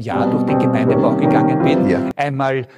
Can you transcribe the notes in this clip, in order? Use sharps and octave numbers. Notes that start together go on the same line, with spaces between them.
B2 G3 C4
B2 G3 C4
C3 D#3 G3 A#3 C#4
C3 D#3 G3 A#3 C#4
E3 G3 C4 F4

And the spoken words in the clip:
Jahr durch den Gemeindebau gegangen bin. Einmal